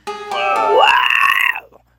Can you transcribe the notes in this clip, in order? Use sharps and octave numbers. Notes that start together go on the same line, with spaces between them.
G#4
G4
A4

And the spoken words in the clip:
Wow. ¡Wow!